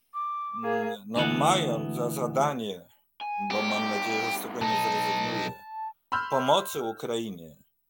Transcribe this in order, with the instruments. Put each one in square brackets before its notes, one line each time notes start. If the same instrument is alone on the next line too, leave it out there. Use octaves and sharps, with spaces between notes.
[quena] D6
[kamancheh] A#3 G#4
[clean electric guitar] D2 E3 B3 F#5
[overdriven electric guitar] G#5
[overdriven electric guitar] B2 G3 [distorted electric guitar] G4
[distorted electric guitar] B1 D#4 [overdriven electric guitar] A5
[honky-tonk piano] B5 C6 E6 F6 G6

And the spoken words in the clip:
mm, no mając za zadanie, bo mam nadzieję, że z tego nie zrezygnuje, pomocy Ukrainie,